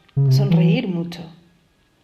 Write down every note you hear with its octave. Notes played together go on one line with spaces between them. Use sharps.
C#3
C3
C#3
E3